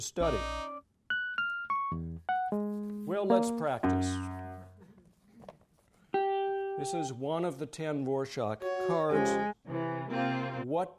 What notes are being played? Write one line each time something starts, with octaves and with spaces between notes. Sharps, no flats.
A#1 C#4 D#4 D5
F#6
F6
C#6
E2
F#5
G#3
A#3
F#2
G4
F#4 C#5
F2 C#3 G#3 G4
C3 E3
C3 A#3 C4 F4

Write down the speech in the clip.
study. Well, let's practice. This is one of the 10 Rorschach cards. What